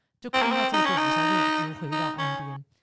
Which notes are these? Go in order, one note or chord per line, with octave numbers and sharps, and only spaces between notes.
C4
A#3
C4
D#4
C#4
D#4
D#4
C#4